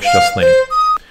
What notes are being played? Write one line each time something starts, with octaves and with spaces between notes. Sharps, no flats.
F5
C5
D#6